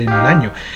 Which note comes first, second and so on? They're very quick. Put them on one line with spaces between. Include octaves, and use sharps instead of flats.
G4 F5 D#4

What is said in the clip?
en un año.